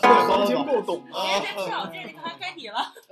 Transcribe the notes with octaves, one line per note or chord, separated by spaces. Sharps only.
B3 F4 G#4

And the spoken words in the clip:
对，行情够懂啊。别别跳，这里看该你了。